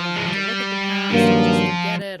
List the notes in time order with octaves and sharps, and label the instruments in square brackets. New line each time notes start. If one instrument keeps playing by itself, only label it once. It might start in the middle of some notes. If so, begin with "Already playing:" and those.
Already playing: [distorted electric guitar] F3
G#3
G3
[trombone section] G2 D#3 F#3 A#3 [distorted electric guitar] F3